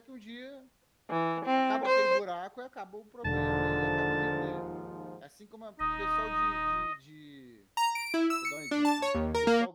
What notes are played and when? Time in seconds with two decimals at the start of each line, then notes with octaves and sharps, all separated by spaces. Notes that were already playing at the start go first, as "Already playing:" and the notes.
1.10 E3
1.45 C4
1.86 C5
3.25 E1 D#2 G#2 D3 F3 A5
5.80 D#1 D#4 D#5
7.77 A#5
7.95 D7
8.14 E4
8.30 E6
8.45 C#7
8.71 D4
8.85 A5
9.02 C#5
9.15 D#2
9.34 A#4
9.47 A#3